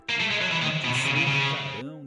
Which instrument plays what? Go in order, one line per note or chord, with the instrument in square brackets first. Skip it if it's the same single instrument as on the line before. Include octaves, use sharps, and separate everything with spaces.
[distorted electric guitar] A#3
A3
G#3
F#3
E3
D#3
B2
C3
C#3
C#3
C#3